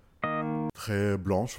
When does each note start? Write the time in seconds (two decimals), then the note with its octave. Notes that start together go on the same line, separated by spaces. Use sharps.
0.24 D#3 A#3 D#5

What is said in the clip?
très blanche.